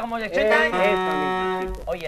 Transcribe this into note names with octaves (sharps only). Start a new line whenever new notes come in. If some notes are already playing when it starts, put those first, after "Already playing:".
A#3
F#3